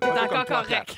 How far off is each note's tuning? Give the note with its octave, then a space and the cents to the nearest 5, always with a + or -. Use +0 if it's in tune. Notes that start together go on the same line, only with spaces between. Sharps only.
B4 +0 F#5 +25